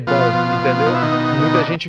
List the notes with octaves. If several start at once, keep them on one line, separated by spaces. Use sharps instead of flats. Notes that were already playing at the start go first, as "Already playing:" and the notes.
B2 F3 F4
B2
B2
B2 D#4
E4
D#3 D#4
B2
B2
D4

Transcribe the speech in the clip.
bom, entendeu? Muita gente